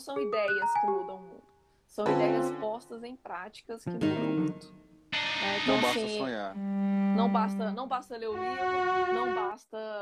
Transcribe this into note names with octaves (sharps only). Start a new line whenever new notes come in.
G#4
D#6
F#6
A#5
G#5
G4
D3 C4 C#4 F4 G#4 A4 B4
F3
G#2 D#3 G3 G#3 D#4
A#3 C4 E4
D3 F3 F#3
D4 D#4
G3
F#4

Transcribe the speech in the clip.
são ideias que mudam o mundo, são ideias postas em práticas que mudam o mundo. Né? Então, não basta assim, sonhar. Não basta, não basta ler o livro, não basta,